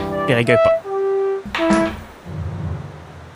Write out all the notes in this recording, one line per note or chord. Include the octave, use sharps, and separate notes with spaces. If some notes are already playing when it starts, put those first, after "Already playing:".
Already playing: G2 E3 G3
D5
E5
G4
E4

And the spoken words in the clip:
blir ei gaupe.